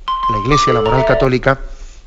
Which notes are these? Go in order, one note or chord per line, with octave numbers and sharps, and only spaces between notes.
C6
C6
D6
A4
A#5
E5
D5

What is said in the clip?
la Iglesia, la moral católica,